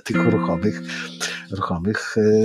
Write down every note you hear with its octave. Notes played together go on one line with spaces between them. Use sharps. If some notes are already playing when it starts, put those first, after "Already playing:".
F3 B3 E4 C5 F6 C7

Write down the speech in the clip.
tych ruchomych, ruchomych e,